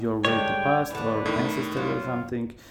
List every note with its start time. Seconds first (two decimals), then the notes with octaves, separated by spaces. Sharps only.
0.25 D3 G3 G#3 C#5 G5
0.90 E2 D3 B4
1.26 A2 D#3
1.77 F#3 F4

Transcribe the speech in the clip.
your way to past or ancestry or something